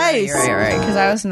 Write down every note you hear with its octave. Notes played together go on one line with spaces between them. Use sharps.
C#2 D#4 G4
F#2 G#5 B5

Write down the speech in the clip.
You're right. You're right. You're right. Because I listened